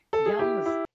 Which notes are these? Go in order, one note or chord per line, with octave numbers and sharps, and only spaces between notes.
A4
G#4
E4 G4
E4